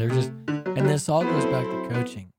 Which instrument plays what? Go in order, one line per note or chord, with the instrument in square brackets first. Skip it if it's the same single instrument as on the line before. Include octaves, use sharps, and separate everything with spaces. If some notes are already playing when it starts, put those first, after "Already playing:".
Already playing: [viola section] A3
[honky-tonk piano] C3
D3
F#3
G3
F#3
[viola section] F#3 C4 E4 A4 C5 [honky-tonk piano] B3
[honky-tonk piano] B3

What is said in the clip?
They're just, and this all goes back to coaching.